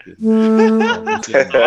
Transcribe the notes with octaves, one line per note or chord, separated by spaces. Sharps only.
A3